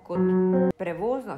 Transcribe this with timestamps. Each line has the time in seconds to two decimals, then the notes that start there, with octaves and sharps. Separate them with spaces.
0.15 F#3
0.53 C4